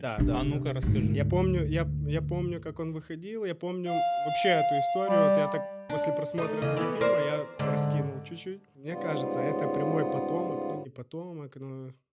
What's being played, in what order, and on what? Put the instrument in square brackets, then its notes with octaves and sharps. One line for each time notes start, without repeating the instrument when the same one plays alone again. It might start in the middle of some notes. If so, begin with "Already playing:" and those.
[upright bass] C3 D4
D2 G#2
[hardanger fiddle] F5
[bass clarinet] G3
[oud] D4
A3 D#4
E2 C#3 D#5
E3 B3
A#4 C5 D5
G#2 D3
[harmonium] G#2 C#3 G3 B3 F4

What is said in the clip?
Да, да, А ну-ка расскажи. Я помню, я, я помню, как он выходил, я помню вообще эту историю. Вот я так после просмотра этого фильма я пораскинул чуть-чуть. Мне кажется, это прямой потомок, ну не потомок, но